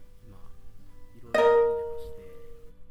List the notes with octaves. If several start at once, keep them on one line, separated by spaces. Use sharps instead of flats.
A#4 D#5